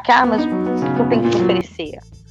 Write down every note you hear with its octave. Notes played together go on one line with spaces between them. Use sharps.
B3
D#4
F#3
B3
C#3
B3
A#2
A#2
F#3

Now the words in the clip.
que, ah, mas o que eu tenho para oferecer?